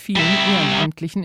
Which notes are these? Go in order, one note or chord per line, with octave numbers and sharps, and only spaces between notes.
G3 E5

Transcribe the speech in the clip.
vielen Ehrenamtlichen